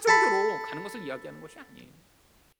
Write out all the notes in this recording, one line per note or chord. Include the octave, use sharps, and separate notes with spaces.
A4 A5 B5